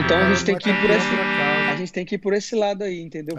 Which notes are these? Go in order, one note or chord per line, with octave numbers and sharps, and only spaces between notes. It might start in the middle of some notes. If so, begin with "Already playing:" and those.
Already playing: F2 C3 F3 C4
E3 G3 A#3 D4 G4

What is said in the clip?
Então a gente tem é que ir por esse. Por a gente tem que ir por esse lado aí, entendeu?